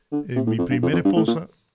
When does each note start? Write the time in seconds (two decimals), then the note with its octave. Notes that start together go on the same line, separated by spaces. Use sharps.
0.12 D3
0.36 C3
0.47 A2
0.58 F2
0.70 G2
0.82 F2
0.93 F2
1.05 G2
1.16 A2
1.27 A#2